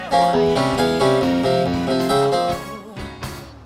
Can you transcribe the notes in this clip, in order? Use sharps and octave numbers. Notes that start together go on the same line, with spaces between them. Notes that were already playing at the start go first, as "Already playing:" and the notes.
F3 A#3 C#4
E2
C3 G3 C#4
E2 F5 G#5
C3 G3 C#4
F2
C3 F3
F2
C3 F3
C#3 E5 G5
F3 C4